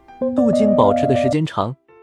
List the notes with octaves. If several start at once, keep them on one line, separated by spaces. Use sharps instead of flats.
B3 C5
D5
B3 D#5
D#5
B3 F5
D5